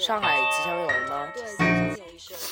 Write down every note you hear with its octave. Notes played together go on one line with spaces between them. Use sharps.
C#5 D#5 A5
E6 A#6
A#1 D#4 F#4 A#6 D7